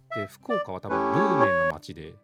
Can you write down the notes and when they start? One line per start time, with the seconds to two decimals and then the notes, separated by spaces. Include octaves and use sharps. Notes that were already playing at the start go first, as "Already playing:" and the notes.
0.11 E5
0.50 D5
0.89 A3 C#4 E4 G4 B4
1.15 C#5
1.41 C#5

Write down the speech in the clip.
で福岡は多分ルーメンの街で。